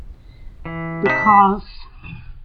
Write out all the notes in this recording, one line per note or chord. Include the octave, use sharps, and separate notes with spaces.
E3
C3 D#4 A5 B6